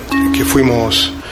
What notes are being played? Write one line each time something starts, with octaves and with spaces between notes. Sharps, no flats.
E2 C#4 A#6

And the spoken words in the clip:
que fuimos.